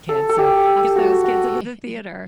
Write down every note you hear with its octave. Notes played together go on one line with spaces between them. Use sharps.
A4
A4
G4
F#4
F#4